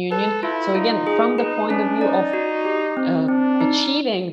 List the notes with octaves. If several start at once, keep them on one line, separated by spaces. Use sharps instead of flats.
A4 B4
E4 F4
D#4 F4
G#4
D#4 B4
C#4 D4
D#4 D5
F#4
G4
C4
C4 D4
D#4